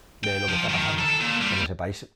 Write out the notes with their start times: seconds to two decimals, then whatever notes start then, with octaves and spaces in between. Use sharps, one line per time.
0.24 G5
0.48 F3
0.69 D#3
0.99 A4
1.21 A#2
1.42 G3